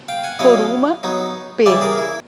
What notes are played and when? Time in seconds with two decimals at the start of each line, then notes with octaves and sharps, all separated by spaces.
0.08 F5 G5
0.24 F#5 G#5
0.39 B2 F#3 B3 E4 D#5 F5
1.03 F#3 B3 D#4
1.66 C#3 E3 G3 D5 E5
1.81 G#4 A#4
1.97 E4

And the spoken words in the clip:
por uma P.